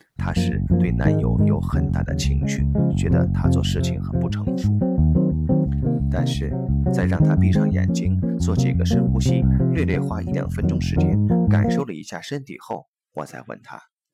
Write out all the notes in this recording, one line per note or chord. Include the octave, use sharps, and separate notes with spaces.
F#1
F#2 F3 A#3
F#1
F#2 F3 A#3
A#1
G#2 D#3 G#3
A#1
G#2 D#3 G#3
F1
D#2 C#3 F#3
F1
D#2 C#3 F#3
C#2
C#3 F3 G#3
C#2
C#3 F3 G#3
F#1
F2 C3 F3
F#1
F2 C3 F3
F#1
F2 C3 F3
F#1
F2 C3 F3
G#2
F#3 C4
G#2
F#3 C4
D#2
D#3 F#3 C4
D#2
D#3 F#3 C4
C#2
C3 D#3 A#3
C#2
C3 D#3 A#3
C#2
C3 F#3
C#2
C3 F#3
F#2
D#3 G#3 C4
F#2
D#3 G#3 C4
F#2
F3 A#3 C#4
F#2
F3 A#3 C#4
F2
C3 F#3 A#3
F2
C3 F#3 A#3
C2
C3 F3
C2
C3 F3
F2
C#3 F#3
F2
C#3 F#3
F1
F2 D#3 F#3
F1
F2 D#3 F#3
G#2
F3 A#3
G#2
F3 A#3